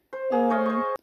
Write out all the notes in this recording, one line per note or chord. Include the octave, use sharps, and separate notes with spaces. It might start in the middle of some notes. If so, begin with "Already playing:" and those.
C5
G#4
C5 C#5 D#5 F5
C5 C#6